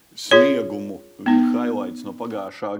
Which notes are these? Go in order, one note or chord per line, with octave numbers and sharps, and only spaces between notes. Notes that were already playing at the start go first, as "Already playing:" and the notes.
F4 G#4 C#5
B3 D#4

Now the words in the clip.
sniegumu, viņa highlights no pagājušā